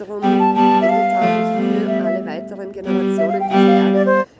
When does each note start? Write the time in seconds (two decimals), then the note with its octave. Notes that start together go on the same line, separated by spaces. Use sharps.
0.22 G3 B3 G5
0.39 A5
0.55 G3 B3 A5
0.81 E5
0.89 F5
1.21 F3 A3
1.54 G3 B3
1.87 E5
2.04 E5
2.85 G3 B3
3.18 E5
3.29 F5
3.40 G5
3.51 G3 B3 G5
3.67 F5
3.95 D5
4.06 C5